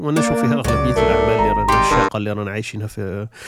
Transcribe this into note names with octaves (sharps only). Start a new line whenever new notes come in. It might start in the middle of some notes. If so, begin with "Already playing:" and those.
A#3 D4 D5
C#2 F#3 D5
B1 A3 A#4
G#1 A#5
G3 D#4 G4 C6
E1 G2 A#4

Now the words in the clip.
وأنا نشوف فيها أغلبية الأعمال اللي رانا الشاقة اللي رانا عايشينها في